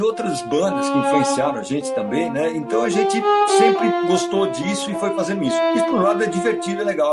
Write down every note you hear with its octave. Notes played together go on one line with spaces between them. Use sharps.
F4
C#4
C4
A#3
A#3
F4
G4
G#4
G4
F4
E4
C#4
E4
E4
F4
F4
F4